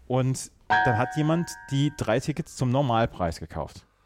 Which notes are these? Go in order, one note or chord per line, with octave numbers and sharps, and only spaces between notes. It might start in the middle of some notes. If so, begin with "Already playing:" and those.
F#5 A#5 G6 G#6